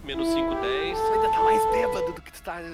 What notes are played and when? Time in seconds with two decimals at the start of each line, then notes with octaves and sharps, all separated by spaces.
0.14 E4
0.53 G4
0.91 A4
1.29 A4
1.68 B4